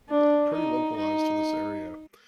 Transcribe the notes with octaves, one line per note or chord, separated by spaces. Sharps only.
D4
D#4
D#4